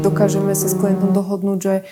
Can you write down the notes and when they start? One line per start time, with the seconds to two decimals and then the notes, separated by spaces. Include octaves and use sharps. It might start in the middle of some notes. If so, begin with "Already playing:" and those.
Already playing: D#3
0.10 F#3
0.35 G3
0.61 F#3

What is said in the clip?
dokážeme sa s klientom dohodnúť, že